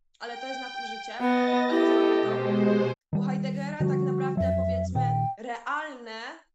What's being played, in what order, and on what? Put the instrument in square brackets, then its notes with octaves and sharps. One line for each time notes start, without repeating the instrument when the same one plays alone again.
[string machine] G5
[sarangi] B3 [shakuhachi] B4 [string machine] D#5 A6 A#6
[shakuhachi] E4 [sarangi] G4 [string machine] A4 D#5
[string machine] B2 G#3 C5
[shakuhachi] G4
[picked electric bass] D#3 G3
[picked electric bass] D3 F3 G3 [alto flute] F#4
[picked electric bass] F2 F#3 [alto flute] E5
[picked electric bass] A#1 A#2 D#3 [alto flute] G5